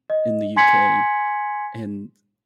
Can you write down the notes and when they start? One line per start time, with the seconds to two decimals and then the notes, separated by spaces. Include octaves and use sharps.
0.10 D#5
0.56 G#5 C6 G#6 B6 C#7 F#7